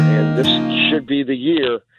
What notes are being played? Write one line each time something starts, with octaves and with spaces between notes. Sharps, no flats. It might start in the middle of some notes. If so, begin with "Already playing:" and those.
Already playing: D#3 A#3 D#4
C#3 F3 A#3 D#4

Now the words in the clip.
And this should be the year.